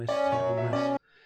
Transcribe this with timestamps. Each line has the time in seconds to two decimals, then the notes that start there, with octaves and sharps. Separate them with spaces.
0.09 C#4 D5
0.25 F#2
0.32 C#5
0.41 F#3
0.56 B2 E5
0.72 C#4 D5